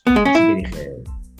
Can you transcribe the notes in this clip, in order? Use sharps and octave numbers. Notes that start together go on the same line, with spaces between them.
B3
G#3
C#4
E4